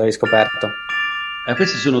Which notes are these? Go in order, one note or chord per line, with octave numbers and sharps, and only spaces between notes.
D6 F6 A6 D7 F7
D6 A6 D7 F7
F6 G#6 B6 E7